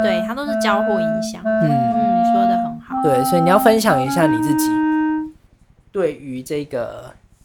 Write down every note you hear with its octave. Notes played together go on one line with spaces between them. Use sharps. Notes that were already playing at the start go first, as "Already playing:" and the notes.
Already playing: A3
A3
A3
A#3
A#3
C4
C4
C#4
D#4
D#4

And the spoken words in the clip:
对，它都是交互影响。嗯嗯，你说的很好。对，所以你要分享一下你自己对于这个